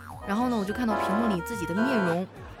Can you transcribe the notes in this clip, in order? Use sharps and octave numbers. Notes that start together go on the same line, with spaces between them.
F#2 B3 D#5
A2 G6
G3 G#3 B3 C#4 E4 F4
A#4
C3 F3 A3 B4 F6 G6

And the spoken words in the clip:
然后呢我就看到屏幕里自己的面容，